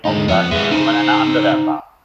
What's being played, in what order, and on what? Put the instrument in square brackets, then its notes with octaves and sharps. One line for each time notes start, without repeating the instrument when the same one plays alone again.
[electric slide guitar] D3 G#3 D#4
[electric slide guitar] F2 [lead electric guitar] B3
[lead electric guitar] G#3 B3 [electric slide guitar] B4 E5
[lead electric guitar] C#3 C5 [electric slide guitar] D#4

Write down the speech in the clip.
Raum sagen würde, wo man eine andere Erfahrung